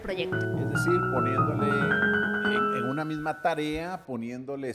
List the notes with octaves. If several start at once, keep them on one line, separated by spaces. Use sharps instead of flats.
F#3
A2 F#6
B1
B1 F6
E6
F#3
F6
A2 E6
B1 D#6
G#3 E6
F6
F#1 F#6
G6
G#3 G6
F#6
G#3 G6
F#6
G#3 F#6
E6